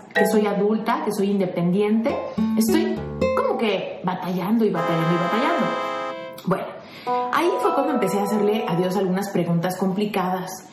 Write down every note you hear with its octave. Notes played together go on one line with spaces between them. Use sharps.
G3 A4 B4 E5 G#5 G6
C5
A3
F#4
D2
C5
C4 E4 G#4 C5
B3
E6